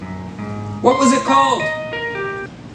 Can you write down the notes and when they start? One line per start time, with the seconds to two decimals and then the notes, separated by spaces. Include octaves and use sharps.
0.02 F#2
0.39 G#2
0.91 C6
1.13 A2
1.28 A#5
1.60 D#5
1.93 A#4
2.15 G4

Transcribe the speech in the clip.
What was it called?